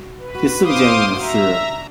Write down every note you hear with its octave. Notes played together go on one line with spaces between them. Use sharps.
B4
C5 F5 C6 D6 D#6
E5 A#5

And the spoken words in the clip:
第四个建议呢是。